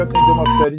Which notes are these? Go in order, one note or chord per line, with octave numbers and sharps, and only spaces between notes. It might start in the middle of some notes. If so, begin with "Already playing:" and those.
Already playing: B1 B2 A#3
A#5
B5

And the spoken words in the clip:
atender uma série